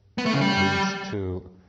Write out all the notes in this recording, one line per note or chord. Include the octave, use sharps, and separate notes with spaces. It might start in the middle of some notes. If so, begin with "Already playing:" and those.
B3
A3
C#3
G3